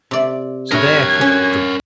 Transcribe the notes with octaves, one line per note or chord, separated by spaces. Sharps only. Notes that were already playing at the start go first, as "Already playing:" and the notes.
C3 D5
G2 A#4 C#5 G#6
C#4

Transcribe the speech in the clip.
Så det er kort og